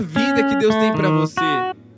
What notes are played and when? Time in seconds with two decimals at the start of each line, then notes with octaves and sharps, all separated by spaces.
0.16 C#4
0.70 A3
0.94 D#3
1.37 F#4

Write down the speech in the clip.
vida que Deus tem para você,